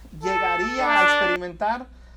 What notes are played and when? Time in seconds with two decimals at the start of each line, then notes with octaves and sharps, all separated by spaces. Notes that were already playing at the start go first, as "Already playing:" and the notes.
0.22 A4
0.79 D4